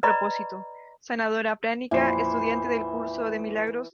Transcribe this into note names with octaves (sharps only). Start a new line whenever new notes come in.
B4 D5 D#5 A#5 B5 C#6
A#1 F2 E3 C5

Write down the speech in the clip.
propósito sanadora pránica, estudiante del curso de milagros